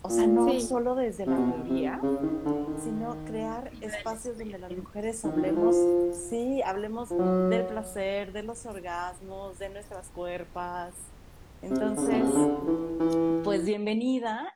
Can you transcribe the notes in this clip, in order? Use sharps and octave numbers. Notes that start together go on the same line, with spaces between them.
A#2
C3
B2
C3
C#3
D#3
D3
D#3
D#3
D#3
E3
F3
F3
F#3
C3
D3
C#3
B2
C3
C#3
D3
E3
E3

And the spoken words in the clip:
O sea, no Sí. solo desde la teoría, sino crear espacios donde las mujeres hablemos, sí, hablemos del placer, de los orgasmos, de nuestras cuerpas. Entonces, Sí, pues bienvenida